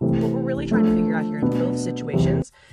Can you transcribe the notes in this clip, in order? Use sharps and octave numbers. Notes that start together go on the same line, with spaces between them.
C3 E3 A3 C4
F3 A3 D4
B2 B3 D4
E2 C3 G#3